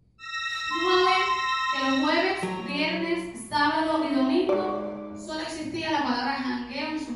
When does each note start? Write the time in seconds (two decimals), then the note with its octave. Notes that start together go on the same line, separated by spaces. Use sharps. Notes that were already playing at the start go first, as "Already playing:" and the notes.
0.17 E6 A#6
0.71 C6
2.43 F#3
3.75 D#4 E5
4.49 G#3 D5